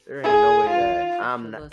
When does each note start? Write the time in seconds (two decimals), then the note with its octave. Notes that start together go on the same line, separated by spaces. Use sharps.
0.23 G#4
0.69 F4